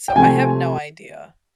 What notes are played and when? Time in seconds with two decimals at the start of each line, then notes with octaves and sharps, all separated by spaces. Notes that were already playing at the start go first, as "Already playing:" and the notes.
0.08 G5
0.16 C3 F3 A3 C4 G#5